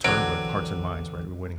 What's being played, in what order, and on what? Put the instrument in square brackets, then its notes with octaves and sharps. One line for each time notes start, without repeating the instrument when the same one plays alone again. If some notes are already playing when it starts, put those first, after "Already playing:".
[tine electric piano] B1 E3 [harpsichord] D3 C4 [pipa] F#3 [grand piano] D7